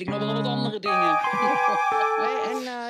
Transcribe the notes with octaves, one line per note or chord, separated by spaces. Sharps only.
C#3 G#3
D#5 G5 G#5 D6
B4 C6
A4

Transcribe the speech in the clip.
ik nog wel wat andere dingen. Ja. hey, en uh,